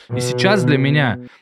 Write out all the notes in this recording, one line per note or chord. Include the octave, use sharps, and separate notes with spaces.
B2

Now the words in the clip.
И сейчас для меня